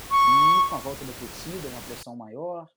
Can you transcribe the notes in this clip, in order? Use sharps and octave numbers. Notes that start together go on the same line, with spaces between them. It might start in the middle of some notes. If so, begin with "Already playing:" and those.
C#6